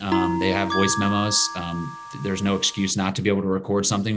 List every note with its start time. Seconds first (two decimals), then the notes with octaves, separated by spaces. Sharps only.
0.12 E4 A#5
0.70 D6 G#6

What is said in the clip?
Um, they have voice memos. Um, there's no excuse not to be able to record something.